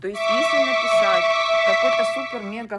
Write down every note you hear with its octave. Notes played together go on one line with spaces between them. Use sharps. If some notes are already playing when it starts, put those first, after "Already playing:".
E5 C#6 D6 B6